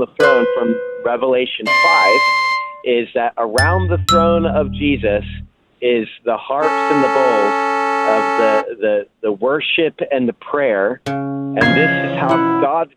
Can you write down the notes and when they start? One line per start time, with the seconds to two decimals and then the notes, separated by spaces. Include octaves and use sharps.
0.20 B4 C5
1.67 D5 C6
3.58 F#2 D4 A6
4.09 D#1 G3 C#4 E6
6.62 C#4 A4
11.06 C#3
11.61 C#3 E3 F3 C#4 D#4 F4 G#6 C7
12.29 B2 E4 F#5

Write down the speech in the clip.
the throne from Revelation 5, is that around the throne of Jesus is the harps and the bowls of the, the, the worship and the prayer. And this is how God's